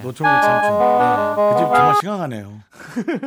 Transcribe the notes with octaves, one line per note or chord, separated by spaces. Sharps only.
D4 G#5
G#3
G#3
B3
D4
G#3
G#3
B3
G#4 F5